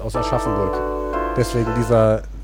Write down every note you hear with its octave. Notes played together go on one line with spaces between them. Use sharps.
E3 D#4 A4 D5
D3
F#4
E4 F4 C5
A4 B4